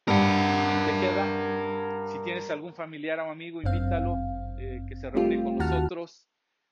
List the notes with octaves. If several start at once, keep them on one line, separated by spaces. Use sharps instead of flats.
G2 A#4 F#5
G1 F#2 C4 F5
G3 A3 C4 F4 G4
D#2 D#3 F#4 F#5 A5 F6